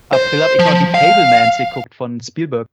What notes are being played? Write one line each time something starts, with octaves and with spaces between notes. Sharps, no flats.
C5
F3
F5